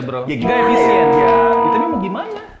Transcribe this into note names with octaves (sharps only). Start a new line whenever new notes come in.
A#3 B3 E4